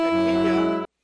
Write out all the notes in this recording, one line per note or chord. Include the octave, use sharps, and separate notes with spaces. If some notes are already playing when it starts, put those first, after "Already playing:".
Already playing: E4
F#2
F#3
G#3